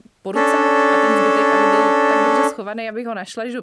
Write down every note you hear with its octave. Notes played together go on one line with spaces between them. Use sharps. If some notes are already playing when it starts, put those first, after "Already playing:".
C#4 D4 A4